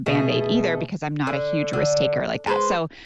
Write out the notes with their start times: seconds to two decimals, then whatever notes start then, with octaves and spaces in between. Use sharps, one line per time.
0.06 B2 A3 G#4
1.27 D3
1.73 D3
2.47 G#3 B4 C5